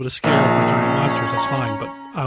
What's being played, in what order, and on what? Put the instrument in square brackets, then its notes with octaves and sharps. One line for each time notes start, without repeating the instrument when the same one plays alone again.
[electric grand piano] A#1 A#4 [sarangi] D#3
[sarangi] C#4
[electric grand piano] A#5